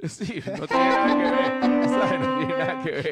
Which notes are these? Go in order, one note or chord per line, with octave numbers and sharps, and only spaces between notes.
C4 E4
B3 D4
C4
B3 D4
C4
C4
C4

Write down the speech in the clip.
Sí, no tiene nada que ver. ¿Sabes? No tiene nada que ver.